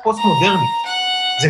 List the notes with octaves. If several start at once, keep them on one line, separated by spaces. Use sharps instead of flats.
A#5
F#5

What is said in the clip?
פוסט-מודרנית. זה